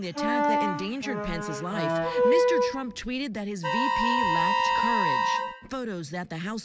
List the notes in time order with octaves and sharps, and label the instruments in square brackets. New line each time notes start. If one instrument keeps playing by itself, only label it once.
[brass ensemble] D4
G#3
E3
B4
[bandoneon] C5 A#5 B5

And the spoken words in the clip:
the attack that endangered Pence's life, Mr. Trump tweeted that his VP lacked courage. Photos that the House